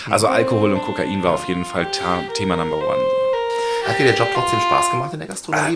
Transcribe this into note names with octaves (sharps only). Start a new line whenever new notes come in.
C4
D4
F4
G4
A#4
C5
A#4
G4
F4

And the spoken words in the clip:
Also Alkohol und Kokain war auf jeden Fall Thema Number One. So. Hat dir der Job trotzdem Spaß gemacht in der Gastronomie?